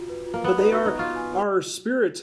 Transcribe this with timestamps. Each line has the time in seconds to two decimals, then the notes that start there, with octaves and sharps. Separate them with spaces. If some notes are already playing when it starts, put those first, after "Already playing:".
Already playing: F4 F#4
0.09 B4
0.26 F4
0.34 A#3
0.44 B3 B4
0.58 D#4 B4
0.72 F#4
0.81 B4
0.86 D#4
0.98 F4 C#6
1.16 G#5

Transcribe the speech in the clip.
but they are our spirits.